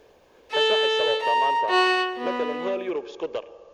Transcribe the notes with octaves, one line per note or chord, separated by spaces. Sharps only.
A4
A#5
F#4
B3